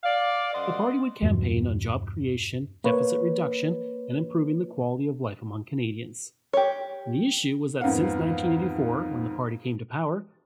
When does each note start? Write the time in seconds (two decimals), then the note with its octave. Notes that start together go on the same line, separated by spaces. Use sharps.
0.04 D5 F5
0.54 F#2 C5 D5 D#5 F#5
1.22 E2 G2 B2 F#3
2.84 A#3 B4 C#5
6.53 G4 C#5
7.80 F2 G#2 A#3 B3 F5 F#5